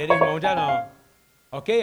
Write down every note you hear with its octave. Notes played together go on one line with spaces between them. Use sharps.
C#5
C#5
G#5
G#5
F5